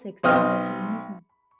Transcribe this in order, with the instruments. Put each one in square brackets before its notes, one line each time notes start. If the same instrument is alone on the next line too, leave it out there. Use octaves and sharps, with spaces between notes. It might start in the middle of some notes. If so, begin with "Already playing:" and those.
[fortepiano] B1 C4 D#5 F6